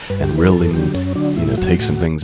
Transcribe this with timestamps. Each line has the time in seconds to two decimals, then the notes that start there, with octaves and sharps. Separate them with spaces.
0.10 G2 B4
0.23 G4
0.31 E3
0.38 B4
0.52 F#2 A4
0.73 D3 F#3 G4
0.94 F#2 C#4
1.15 D3 F#3 D4
1.36 A2 E4
1.57 F#3 F#4
1.79 A2 F#4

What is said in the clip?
and really you know take some things